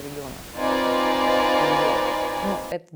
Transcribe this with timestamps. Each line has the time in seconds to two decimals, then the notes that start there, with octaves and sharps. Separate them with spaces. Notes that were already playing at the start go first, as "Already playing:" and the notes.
0.57 C4 D#4 F4 B4 D5 G#5